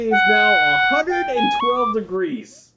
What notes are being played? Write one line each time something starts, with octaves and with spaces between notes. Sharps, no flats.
F#5
G5
G#5
C#6
D6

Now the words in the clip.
is now 112 degrees.